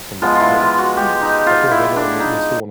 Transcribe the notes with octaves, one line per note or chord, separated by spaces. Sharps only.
F3 G#3 B3 F4
E4 F4
F4
F#4
G4
D#4
F4
E4
D4
D#4